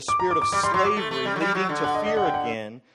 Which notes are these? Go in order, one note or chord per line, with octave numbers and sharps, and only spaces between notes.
D6
A#5
D6
D6
G3 D6
G3 C6
F#3 C6
D6
A3
A3
G3
F#3
G3
F#3
D3
F#5
D#5
D#5
F#5
G5
F#5